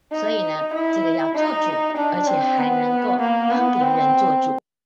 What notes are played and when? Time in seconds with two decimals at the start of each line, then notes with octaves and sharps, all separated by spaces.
0.12 D#4
0.74 E4
1.35 D#4
1.97 D4
2.28 C4
2.58 B3
3.20 A#3
3.51 B3
3.82 C4